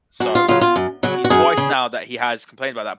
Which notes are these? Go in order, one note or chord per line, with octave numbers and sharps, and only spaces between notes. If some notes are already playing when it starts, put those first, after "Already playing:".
F#2 F#4
F4
C#3 F#3 F4
F4
F#2
C#3 F#3 F#4
F#4
F#2 G#4
C#3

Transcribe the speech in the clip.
So he's twice now that he has complained about that.